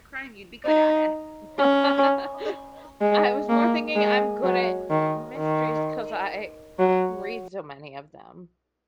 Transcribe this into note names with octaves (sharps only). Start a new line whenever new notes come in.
D#4
C#4
G#3
A#3
G#3
F#3
D#3
D#3
F#3